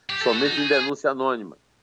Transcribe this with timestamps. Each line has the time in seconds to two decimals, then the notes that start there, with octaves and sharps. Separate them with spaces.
0.10 G4
0.22 A4
0.34 F#4
0.45 D#4
0.57 G#4